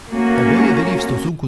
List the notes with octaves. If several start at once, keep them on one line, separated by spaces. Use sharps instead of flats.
A3 A#3 C#4 F#4